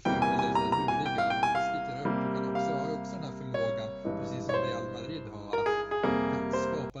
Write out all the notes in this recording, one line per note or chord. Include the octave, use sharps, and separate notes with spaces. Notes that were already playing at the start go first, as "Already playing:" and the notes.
E2 C3 E3 G3 A#3 G5
G#5
G#5
A#5
A#5
G#5
G5
F5
G5
G#5
F5
C3 G3 A#3
F5
C#5
G2 E3 G#3
C#5
C5
A#4
G#4
G#4
F2 C3 G3 A#3
C5